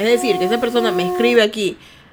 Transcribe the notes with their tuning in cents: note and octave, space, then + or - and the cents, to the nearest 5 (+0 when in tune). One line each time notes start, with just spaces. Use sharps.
F#4 -30
F#4 -45